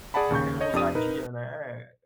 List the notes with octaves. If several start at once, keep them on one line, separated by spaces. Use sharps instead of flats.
G#4 D5 F#5 A5 B5
D#2 C#3 C#6 G6
C#5 D#5
F2 D4 G4 D5 D#6 D#7
D#4 A#4 B4